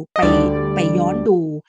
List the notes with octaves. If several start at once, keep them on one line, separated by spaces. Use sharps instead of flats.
D#5
D2 D3 G3 D5